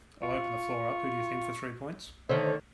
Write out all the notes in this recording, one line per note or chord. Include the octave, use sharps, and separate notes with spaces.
F4 C#6
D3 D#3 A3 C5 C#5 E5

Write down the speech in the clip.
I'll open the floor up. Who do you think for three points?